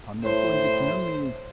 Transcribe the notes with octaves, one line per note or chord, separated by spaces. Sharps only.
A2 C5